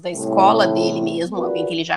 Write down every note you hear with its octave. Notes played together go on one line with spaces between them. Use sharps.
C2 A2
F4 F#4 G#4 A#4 B4 D5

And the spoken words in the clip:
da escola dele mesmo, alguém que ele já